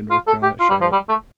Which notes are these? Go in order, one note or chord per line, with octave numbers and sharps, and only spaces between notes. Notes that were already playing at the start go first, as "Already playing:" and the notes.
F4
A4
G4
F4
G3
F3
G3
A3